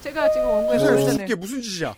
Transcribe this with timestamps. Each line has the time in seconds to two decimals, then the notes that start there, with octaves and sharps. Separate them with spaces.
0.22 D#5
0.78 C#3